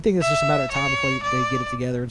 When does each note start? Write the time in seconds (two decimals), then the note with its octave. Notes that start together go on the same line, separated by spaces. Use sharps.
0.21 E5
0.71 C#5
1.23 D5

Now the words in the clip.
think it's just a matter of time before they, they get it together and